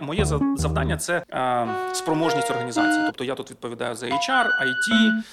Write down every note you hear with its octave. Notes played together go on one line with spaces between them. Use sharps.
D2
C#4
D#2
F#4
A#4 F5
D#4 F5 F#6
F5 B5
F#6
A3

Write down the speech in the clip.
Моє за- завдання це е, спроможність організації. Тобто я тут відповідаю за HR, IT,